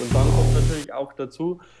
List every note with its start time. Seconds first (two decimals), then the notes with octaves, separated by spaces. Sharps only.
0.11 D#1